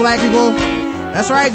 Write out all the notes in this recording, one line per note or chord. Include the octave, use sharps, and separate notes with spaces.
C#4 E4
F#4